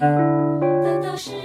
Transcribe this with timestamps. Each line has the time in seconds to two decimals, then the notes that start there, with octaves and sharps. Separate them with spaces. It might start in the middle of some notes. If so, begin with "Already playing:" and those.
Already playing: D3
0.17 E4 A4
0.39 D4
0.62 F4 C#5 G5
0.85 G4